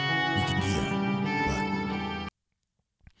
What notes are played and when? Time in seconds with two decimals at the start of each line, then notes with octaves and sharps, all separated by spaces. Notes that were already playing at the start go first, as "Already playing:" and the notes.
Already playing: C#3 F#4
0.08 E3
0.25 E3
0.42 C#3
0.58 G3 G4
0.75 G3
0.91 G3
1.07 C#3
1.24 D3 A4
1.40 G3
1.56 E2
1.73 G3
1.89 E2 G4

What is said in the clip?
You can do that, but